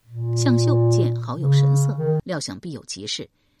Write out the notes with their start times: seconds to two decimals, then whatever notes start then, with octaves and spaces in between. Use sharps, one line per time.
0.07 A#2
1.34 C#3
1.97 D#3